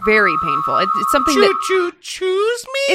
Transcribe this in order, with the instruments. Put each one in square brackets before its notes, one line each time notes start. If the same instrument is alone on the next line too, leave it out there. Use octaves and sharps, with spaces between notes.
[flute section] C#6 D#6 E6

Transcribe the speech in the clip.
very painful. It, it's something Choo that choo choose me.